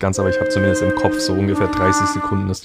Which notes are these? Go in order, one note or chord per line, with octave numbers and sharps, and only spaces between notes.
D#4 C5
D4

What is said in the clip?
ganz, aber ich habe zumindest im Kopf so ungefähr 30 Sekunden ist